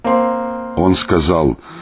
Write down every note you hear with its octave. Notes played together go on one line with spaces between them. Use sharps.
A#3 C4 C6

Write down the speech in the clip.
Он сказал,